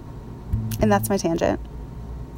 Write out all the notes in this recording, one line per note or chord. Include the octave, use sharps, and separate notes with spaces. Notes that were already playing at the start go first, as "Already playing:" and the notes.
A2
A2